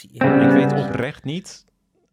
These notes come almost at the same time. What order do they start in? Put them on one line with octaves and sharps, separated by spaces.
C4 C#3 G3 B3